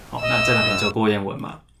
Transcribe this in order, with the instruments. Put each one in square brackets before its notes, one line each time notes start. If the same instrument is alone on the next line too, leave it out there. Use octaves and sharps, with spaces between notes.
[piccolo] D#5 [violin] E6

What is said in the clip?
好，那这两年就郭彦文嘛。